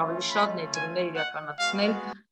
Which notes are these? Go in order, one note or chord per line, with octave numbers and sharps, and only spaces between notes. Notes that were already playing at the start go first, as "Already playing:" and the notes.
Already playing: A3 C#4 F4
B5
G#5
F#5
G#3 B3 F#4 F5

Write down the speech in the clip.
ավելի շատ ներդրումներ իրականացնել